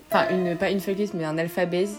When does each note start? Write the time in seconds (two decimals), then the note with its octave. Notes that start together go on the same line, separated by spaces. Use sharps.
0.11 E5
0.17 F4
0.23 E5
0.29 D#5